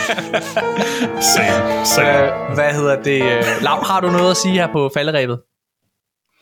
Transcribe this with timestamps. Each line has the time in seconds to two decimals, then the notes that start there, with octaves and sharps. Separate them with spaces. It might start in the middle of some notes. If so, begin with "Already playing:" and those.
Already playing: A2 A4
0.19 E3
0.62 A#3 A#4
1.05 A2
1.17 G5
1.27 F5
1.37 E5
1.48 A2 A#4 D5
1.70 A4
1.91 E3 D5 F5
2.13 C#5 E5
2.34 A#3
2.77 A2
3.21 A2 A#4 D5
3.64 G3
4.07 A#3 A4 C#5
4.51 A2